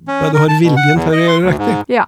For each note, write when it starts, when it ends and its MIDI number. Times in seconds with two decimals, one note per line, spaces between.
0.08 0.31 61
0.34 0.44 70
0.48 0.57 81
0.63 0.75 47
0.77 0.94 78
0.95 1.08 40
1.13 1.27 75
1.28 1.38 84
1.43 1.56 38
1.58 1.81 44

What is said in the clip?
du har viljen til å gjøre riktig. Ja.